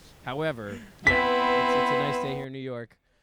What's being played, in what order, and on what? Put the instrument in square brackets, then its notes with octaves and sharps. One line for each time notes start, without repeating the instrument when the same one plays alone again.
[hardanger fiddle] B3 B4 [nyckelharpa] C4 E4 [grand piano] B6